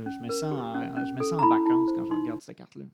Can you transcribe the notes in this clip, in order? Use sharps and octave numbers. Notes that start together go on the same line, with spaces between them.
C#4
A#4
G4
C#4
C#4
A4
A#5
E4 B5
E4
C5
D#4 C6